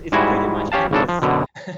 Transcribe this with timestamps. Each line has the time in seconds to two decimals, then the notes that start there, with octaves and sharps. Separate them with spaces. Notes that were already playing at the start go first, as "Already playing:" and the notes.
0.12 G#2 G3 E4 F#4 E5 G#5
0.72 C#4 G4 F5 A5
0.91 G#1 C#3 D4 A4
1.09 F3
1.22 F#2 B2 D3